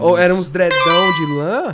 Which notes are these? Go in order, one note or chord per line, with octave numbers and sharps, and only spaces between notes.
C5
D6
B5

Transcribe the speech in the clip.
Ou eram uns dredão de lã?